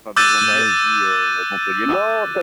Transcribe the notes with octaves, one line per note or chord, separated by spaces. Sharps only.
D6 E6 F#6 G6 A6 D#7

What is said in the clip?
pas besoin de Bah dire oui. si euh, Montpellier marque. Non, ça